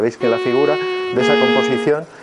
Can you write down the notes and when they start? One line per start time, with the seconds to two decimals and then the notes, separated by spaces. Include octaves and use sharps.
0.21 F#4
1.18 A#3 G#4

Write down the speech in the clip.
Veis que en la figura de esa composición